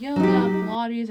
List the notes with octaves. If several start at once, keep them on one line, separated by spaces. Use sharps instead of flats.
F#3 D#4 G4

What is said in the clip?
yoga, Pilates,